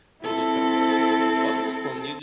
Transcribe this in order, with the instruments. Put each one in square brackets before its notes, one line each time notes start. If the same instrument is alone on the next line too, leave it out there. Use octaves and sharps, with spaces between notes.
[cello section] C4 [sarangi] E4 [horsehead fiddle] A4